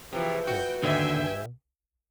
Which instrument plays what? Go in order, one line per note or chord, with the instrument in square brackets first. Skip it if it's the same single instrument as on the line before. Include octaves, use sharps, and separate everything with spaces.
[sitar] C3 E3 [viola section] F3 G#4 [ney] B4
[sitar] F#4 [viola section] G5
[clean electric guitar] D#2 D3 [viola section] E5 G5 G#5